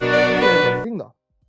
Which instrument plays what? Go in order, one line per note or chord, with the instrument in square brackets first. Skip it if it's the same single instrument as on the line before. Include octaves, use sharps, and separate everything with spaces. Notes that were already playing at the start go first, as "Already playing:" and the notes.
Already playing: [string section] B2 F#3 D4 F#4 A#4
[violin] D5
B4